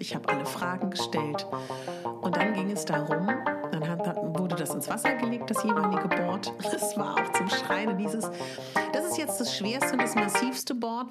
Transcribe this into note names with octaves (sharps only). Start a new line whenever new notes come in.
A#2
G3 G#4 C5
C3
C3
F3
A#2
A#2
G3
C3
C3
F3
A#2
A#2
D4
G3 C4 D#4
D#3
D#3
G#3 D4
G#3 D4
A#2 C4
G3 D4
D3
D3
G#3
G#3
D3
F3
D3
D3
D#3 C4 D#4
C3
C3
G3 C5
A#4
D#3
G#4
D#3 G4
F3 D4 F4
A#2
A#2
G#3
G#3
D3
F3 G4 A#4
A#2 G4 A#4
A#2 C4
A#3 D4
A#3
D#3
F3
C3
C3
G#3 D#4 G4
G#3
A#2
G3
C3
C3
F3 D4 F4
D3 D#4 G4
D3 F4 G#4
G3 G4 A#4